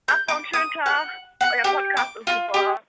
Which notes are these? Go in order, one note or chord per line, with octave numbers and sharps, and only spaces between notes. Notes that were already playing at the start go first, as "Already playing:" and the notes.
G6
D6
D#6
F#5
F#5
G4
D6
F4
G4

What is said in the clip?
Habt noch einen schönen Tag. Euer Podcast ist super.